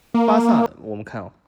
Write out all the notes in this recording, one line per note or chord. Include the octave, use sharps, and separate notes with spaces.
A#3